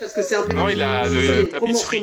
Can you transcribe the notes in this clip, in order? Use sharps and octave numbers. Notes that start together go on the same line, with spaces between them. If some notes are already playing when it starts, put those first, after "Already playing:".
D#5
C#5
C5
A#4
F2 G#4
G2
F2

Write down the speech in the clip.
parce que c'est un. Non, il a le tapis de souris.